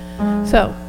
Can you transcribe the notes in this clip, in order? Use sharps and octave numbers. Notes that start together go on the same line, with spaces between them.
G#3